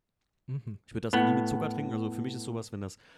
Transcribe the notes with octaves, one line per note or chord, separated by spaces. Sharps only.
A2 B3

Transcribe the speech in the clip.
Mhm. Ich würde das ja nie mit Zucker trinken. Also für mich ist sowas, wenn das,